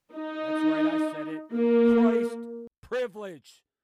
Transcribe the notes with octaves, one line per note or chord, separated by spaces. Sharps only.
D#4
A#3